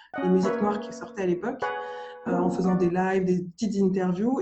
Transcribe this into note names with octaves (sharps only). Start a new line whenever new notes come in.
C#4 D#5 F#5
A#3 B4 C#5 E5
G#4 B4 C#5 F#5
A#3 C4 C#4 F4
F#4 D5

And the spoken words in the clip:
les musiques noires qui sortaient à l'époque, en faisant des lives, des petites interviews.